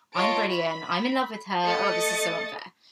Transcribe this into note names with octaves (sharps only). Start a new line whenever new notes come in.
F4 C#5 D#5 A5 D7
B5
A3 D#5 D#6 A6 C#7